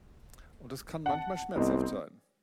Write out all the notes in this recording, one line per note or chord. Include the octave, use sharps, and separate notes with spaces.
F#5 A5
C2 B3 C4 D#4